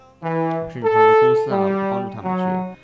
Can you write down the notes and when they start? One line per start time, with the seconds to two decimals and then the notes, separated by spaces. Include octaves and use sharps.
0.22 E3
0.83 A4
1.49 G3
2.23 F#3